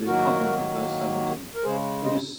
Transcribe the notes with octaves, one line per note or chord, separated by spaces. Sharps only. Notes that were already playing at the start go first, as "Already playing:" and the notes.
D#3 F#3 A#3 F#4 A#4
A#4
C#3 G#3 G#4 C5
C5 D#5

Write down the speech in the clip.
the covenant in verse 17. It is